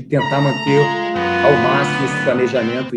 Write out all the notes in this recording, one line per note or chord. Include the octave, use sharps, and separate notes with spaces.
A3 A#5
G#3 F4
F#2 B3
A2 D3
A#2
C4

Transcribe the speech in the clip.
tentar manter ao máximo esse planejamento